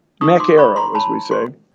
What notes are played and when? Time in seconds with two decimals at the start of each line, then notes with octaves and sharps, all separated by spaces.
0.21 D#4 C#6 D#6
0.40 C6 D6
0.58 C#5 B5 C#6
0.76 A#5 C6
0.94 C#5 A5 B5
1.31 G4 C6